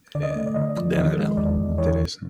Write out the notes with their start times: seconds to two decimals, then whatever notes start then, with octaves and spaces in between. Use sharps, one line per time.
0.15 D3 D5
0.23 D#5
0.31 D5
0.36 A3 D#5
0.46 D5
0.54 D3 D#5
0.62 D5
0.69 D#5
0.77 F3 D5
0.96 D#3 D#5
1.17 G#3
1.37 E2 D5
1.57 E2
1.78 E3 C#5